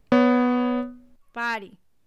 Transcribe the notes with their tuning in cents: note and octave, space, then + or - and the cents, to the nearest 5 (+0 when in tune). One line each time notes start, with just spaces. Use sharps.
B3 +0 C#5 +10